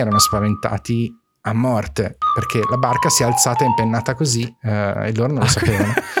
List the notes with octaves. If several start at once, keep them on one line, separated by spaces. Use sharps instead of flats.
D6
D#6
D#6
D6
C#6
B5
C6
G#5
G5
A5
A#5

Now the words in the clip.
erano spaventati a morte perché la barca si è alzata e impennata così eh, e loro non lo sapevano.